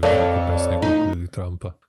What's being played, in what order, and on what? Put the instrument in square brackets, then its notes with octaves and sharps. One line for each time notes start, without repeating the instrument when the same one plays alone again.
[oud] F2 [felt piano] A4 C#5 D5
[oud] D#4